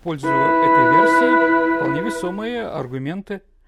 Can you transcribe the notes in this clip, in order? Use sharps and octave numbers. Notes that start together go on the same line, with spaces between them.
E4 B4